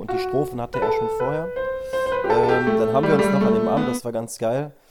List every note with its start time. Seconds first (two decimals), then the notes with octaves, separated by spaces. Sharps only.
0.08 F#4
0.74 B4
0.82 A4
1.20 B4
1.56 C5
1.93 C5
2.06 C5
2.12 B4
2.24 G4
2.30 A4
2.43 A4
2.49 G4
2.67 A3
3.03 G3
3.12 A3
3.19 G3
3.41 A3
3.77 B3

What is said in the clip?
Und die Strophen hatte er schon vorher. Ähm, dann haben wir uns noch an dem Abend, das war ganz geil,